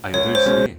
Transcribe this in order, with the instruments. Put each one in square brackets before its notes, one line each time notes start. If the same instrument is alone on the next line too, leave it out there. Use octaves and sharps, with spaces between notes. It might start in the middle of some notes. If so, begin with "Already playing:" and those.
[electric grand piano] C#2 [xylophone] C#5
[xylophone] C5
[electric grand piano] B2 G#3 C#4